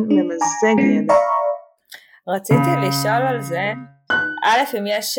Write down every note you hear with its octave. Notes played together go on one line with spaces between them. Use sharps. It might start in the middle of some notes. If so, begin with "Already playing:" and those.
D4
G#5 A#5 D6
G#3 B3 C#4
D5 E5 F5 A#5 B5 C#6
C#3
F#6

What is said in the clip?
ממזג ידע. רציתי לשאול על זה, א', אם יש